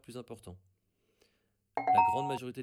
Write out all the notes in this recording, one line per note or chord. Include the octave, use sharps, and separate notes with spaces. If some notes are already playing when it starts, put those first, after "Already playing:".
G5
F#5
A#5